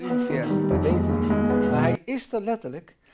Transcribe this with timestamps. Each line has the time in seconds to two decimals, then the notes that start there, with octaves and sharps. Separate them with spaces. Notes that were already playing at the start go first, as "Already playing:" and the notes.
Already playing: B3
0.10 B3
0.30 D#3
0.50 G3
0.71 F2
0.90 G#3
1.10 D#2
1.30 G#3
1.50 B3
1.69 B2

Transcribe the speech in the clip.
universum. We weten niet, maar hij is er letterlijk.